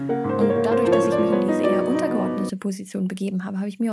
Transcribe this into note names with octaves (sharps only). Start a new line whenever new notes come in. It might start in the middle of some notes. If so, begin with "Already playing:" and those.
Already playing: C#3
A#3 F#5
G#2 C5
A#3
C#5
A#3
A#3 C5
F3 C5
C#5
F3
D5
F3
B3 C#5
D#4
F#3 D5
F#3
D#4
B3
B3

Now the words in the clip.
Und dadurch, dass ich mich in diese eher untergeordnete Position begeben habe, habe ich mir